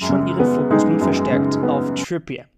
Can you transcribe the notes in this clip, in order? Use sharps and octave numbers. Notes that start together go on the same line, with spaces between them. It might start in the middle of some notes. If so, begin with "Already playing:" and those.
Already playing: F#2 G#3
C#3
B3
G#3 D#4 G#4
F#2
C#3
B3